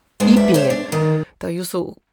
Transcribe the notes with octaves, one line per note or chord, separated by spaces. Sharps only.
G#3 B3 D4 C5
D5 E5
C5 C#5 E5
D4
D#3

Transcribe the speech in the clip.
įpini, tą jūsų,